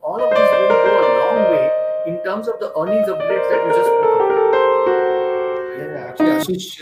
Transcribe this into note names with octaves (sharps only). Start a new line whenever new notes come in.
D#5
C5
D5
C5
A#4
C5
D5
D#5
D#5
D#5
D#5
D5
A#4
C5
A#4
A#4
A#4
A4
G4
A#4
A4
C5
F#4
D#4